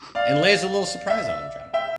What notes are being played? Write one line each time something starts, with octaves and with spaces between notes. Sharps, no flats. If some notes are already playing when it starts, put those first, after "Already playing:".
D5 F5
E5
E5 G5